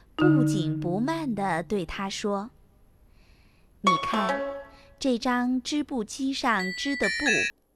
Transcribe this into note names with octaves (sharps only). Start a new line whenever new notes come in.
D3 D#4
C#6
A3
C#4
B6
A6 A#6 D7
G#6 A6 D#7 E7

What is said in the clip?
不紧不慢地对他说：“你看，这张织布机上织的布，